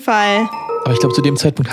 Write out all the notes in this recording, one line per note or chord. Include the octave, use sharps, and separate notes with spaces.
D6
A5
A#5
A#4
F#4